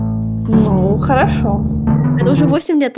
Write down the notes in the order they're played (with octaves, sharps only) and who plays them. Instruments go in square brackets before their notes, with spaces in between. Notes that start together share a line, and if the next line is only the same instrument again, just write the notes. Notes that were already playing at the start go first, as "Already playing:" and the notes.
Already playing: [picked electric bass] A1 A2
E1 D2 D3 F#3
E1 D2 D3
E1 E2 D3 A3
B3
F#3
E3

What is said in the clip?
Ну, хорошо. Это уже 8 лет.